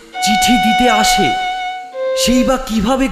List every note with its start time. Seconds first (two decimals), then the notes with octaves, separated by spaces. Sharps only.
0.17 F#5
1.96 C5